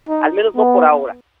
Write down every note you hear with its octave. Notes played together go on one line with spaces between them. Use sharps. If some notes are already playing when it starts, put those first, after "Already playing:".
D#4
B3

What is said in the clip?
al menos no por ahora.